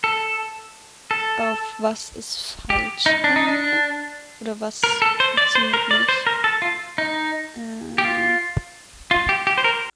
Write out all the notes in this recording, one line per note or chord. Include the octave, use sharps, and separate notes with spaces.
A4
A4
G4
D#4
D4
D#4
D4
A#4
A4
C5
D5
C5
A#4
D5
C5
A#4
A4
F4
D#4
G4
F4
F4
G4
G4
C5
A#4